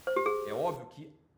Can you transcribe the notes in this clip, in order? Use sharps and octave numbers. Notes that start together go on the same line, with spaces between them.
C5
G4
G#4